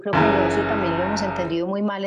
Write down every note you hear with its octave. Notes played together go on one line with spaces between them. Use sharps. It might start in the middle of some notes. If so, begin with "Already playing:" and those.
F#1 F#2 C#3 E3